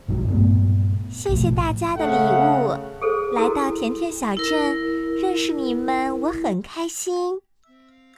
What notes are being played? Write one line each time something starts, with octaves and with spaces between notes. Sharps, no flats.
A#1 G#2 F#3
G2 A#2 A3 B3
B1 A2 F3
C#3 A3 F#5
G#4 A4 C5
E4 F#4 A4 A#4 A#5
E4 A#4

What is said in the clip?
谢谢大家的礼物，来到甜甜小镇，认识你们，我很开心。